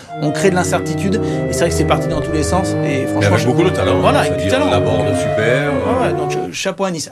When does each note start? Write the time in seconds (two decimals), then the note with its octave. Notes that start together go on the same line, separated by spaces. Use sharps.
0.09 D#3 F5
0.24 D#3 D#5
0.41 F#2 E5
0.57 D#3
0.72 D#3
0.88 F#2
1.04 D#3
1.20 C3
1.36 E2
1.51 E2
1.67 D#3 E5
1.83 C3
1.99 E2 D5
2.15 E2
2.31 G#2
2.46 G#2
2.63 D#3
2.78 G#2
2.93 G#2
3.10 D#3
3.25 D#3
3.41 D#3
3.57 F#2 D5
3.73 F#2
3.79 C#5
3.88 D3
3.99 D#5
4.05 F#2
4.20 F#2
4.36 F#2
4.52 F#2
4.68 D3
4.83 F2
5.00 F2
5.12 D3 F5
5.23 E5
5.31 D3 D#5
5.47 D3 D5
5.62 F2 C#5
5.79 F2 B4
5.95 D3 F4
6.10 D3 F#4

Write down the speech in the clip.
on crée de l'incertitude. Et c'est vrai que c'est parti dans tous les sens. Et Mais franchement, avec je- beaucoup de talent. Voilà, hein, avec du talent, La donc, board euh, super. ah euh, ouais, donc euh, chapeau à Nice.